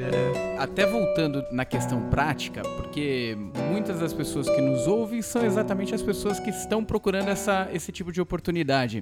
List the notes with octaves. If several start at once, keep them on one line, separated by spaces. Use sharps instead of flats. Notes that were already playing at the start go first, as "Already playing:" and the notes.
Already playing: G2 F#3
B4
E5
D5
E2 B2 F#3
C#5
A2 E3 G3
D5
E2 B2 F#3
F#5
A2 G3 F#5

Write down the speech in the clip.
É. Até voltando na questão prática, porque muitas das pessoas que nos ouvem são exatamente as pessoas que estão procurando essa, esse tipo de oportunidade.